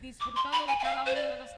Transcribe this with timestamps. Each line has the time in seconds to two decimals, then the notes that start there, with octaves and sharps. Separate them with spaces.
0.20 D6
0.36 C6
0.53 B5
0.68 G#5
0.80 G#5
0.84 F5
1.06 C5
1.15 D5